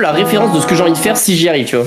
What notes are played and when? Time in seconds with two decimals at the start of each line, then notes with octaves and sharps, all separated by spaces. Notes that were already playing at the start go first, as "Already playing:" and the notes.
0.11 E3 B3
0.34 C#4
0.57 B3 D#4
0.82 C#4
1.05 B3